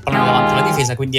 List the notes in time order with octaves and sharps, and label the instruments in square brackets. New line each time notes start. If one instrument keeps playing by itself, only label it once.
[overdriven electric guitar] D#3 G4 [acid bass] G#3 [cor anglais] F4 [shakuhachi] G#5